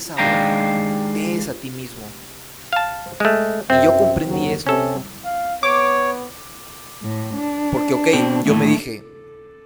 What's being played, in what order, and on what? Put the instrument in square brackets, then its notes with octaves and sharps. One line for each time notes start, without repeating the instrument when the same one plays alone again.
[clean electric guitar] D#3 G#3 D4 F5 G5 A#5
[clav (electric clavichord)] F5 A5
G#3 A3
[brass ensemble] F#2 E5 [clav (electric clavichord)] C4
[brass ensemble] F#1 D#2 F#3
[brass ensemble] C3 [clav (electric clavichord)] C#4 A4
[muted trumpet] F5
[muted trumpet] B3 [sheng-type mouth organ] C#5 [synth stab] D6
[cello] A2
D4
[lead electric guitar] B2 C4
[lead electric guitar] D#2 A2 [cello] A3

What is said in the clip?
sabotees a ti mismo. Y yo comprendí esto porque, ok, yo me dije,